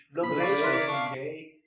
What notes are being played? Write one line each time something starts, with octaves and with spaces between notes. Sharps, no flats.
B5
D5 F5 C#6
A#4 B4 E5 C6 F6
C#5 D6
D4 F5 C#6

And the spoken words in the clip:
Blood Rage, es un Hate.